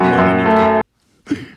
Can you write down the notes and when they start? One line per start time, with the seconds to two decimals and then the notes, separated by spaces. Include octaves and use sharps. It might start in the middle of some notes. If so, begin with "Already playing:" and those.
Already playing: F#2 F#4
0.18 F#2
0.46 A3